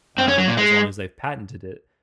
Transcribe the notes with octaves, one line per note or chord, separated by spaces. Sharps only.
C4
C#4
F#3
A#2
G#3